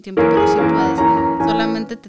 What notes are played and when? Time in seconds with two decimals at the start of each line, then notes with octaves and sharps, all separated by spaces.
0.17 F#2 E3 A#3 C#4 A#4
0.37 G#4
0.57 F#2 E3 A#3 C#4 A#4
0.79 F#5
0.98 F#2 E3 A#3 C#4 A#5
1.17 A#5
1.40 E3 A#3 C#4 G#5